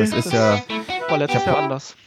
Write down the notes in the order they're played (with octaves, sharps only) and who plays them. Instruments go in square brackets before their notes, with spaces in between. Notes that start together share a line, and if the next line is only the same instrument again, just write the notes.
[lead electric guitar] D#4 [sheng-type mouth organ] E4
[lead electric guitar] G4
[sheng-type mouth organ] B4 E5
[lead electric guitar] B3
[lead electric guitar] A3 [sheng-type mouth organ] E4
[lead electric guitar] F#4
[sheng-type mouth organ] B4 E5
[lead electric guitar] G4
[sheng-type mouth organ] B3 [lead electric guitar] G4
[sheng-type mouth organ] E4